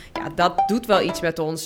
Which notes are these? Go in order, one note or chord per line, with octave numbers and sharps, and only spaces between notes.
E4
E4
G5
C#3 G#3
D4 E4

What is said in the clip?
Ja, dat doet wel iets met ons.